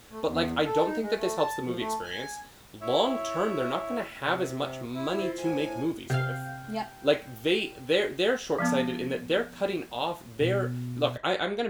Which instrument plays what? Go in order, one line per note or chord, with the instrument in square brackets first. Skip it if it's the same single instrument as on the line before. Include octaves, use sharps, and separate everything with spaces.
[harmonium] A3
E2
A4
D#4
G#3
A3
A5
F3
A3
G#5
[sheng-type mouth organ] E4 C#5 E5
[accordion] C3
E4
[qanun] F3
[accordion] A2 G#5 [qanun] E5
[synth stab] C3 F5 [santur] G5
[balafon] F3 G#3 B3
[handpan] B2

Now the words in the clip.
But like I don't think that this helps the movie experience. Long term, they're not going to have as much money to make movies with yeah, like they they're they're short-sighted in that they're cutting off their look I, i'm gonna